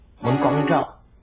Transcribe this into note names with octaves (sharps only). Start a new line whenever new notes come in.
C#4 D4 F#4 G#4